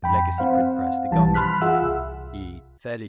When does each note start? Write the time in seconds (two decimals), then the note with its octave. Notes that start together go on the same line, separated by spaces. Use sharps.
0.03 F2 G5 B5
0.38 C4 C5 F5 F#5
1.11 B1 E3 G3 A5
1.34 B5 C6 F6 F#6 B6
1.61 F4 G#4 E5 F#5 E6
1.82 C2